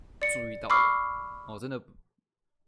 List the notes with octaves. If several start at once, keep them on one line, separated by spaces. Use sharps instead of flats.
D5 C#7
B5 C#6 D6 E6 F6 C7